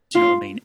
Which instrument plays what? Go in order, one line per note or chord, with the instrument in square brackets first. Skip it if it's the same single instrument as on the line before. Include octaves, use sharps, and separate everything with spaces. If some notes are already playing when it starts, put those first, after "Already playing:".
[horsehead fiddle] F4